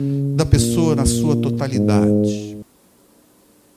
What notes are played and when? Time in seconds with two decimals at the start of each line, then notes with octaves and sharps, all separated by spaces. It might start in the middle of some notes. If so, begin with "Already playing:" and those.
Already playing: C#3
0.55 A#2
1.74 G#2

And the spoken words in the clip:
da pessoa na sua totalidade.